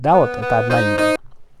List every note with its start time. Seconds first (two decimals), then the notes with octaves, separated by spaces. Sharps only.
0.13 B3
0.42 B3
0.69 D#4 C5
0.98 D#4 D#5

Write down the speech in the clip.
Да, вот это одна линия.